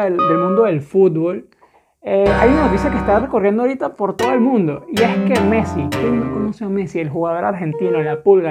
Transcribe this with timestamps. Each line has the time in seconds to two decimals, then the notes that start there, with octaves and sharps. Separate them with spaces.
0.19 C#5 D#6
2.26 C2 G2 D#3 F#3 C#6 G6
4.19 F#4 B4
4.97 F#3 G3 C4
5.35 F2 D4 E4
5.92 D#2 C3
7.73 A#4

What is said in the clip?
del, mundo del fútbol, eh, hay una noticia que está recorriendo ahorita por todo el mundo. Y es que Messi, ¿quién no conoce a Messi? El jugador argentino, la pulga,